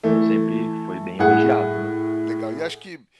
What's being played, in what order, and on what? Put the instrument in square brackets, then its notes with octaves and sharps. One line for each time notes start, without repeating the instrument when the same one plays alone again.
[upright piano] E3 A3
A2 G#4 F#5